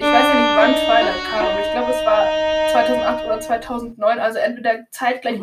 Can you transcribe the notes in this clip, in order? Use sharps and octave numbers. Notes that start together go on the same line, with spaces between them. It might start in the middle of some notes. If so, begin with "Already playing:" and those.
Already playing: D4
D#4
F#4
D#4
D#4